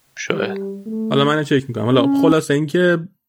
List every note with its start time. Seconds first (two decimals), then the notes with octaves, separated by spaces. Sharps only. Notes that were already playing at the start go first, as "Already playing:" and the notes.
0.34 G3
0.86 A3
1.93 C#4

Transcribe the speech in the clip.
شاید. حالا من چک می‌کنم. حالا خلاصه اینکه